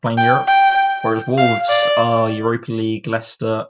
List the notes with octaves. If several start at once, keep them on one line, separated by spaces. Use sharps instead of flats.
G5
G5
F5
D5